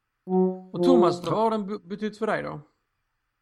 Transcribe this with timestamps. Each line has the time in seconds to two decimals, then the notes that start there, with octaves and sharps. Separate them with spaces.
0.29 F#3
0.77 F3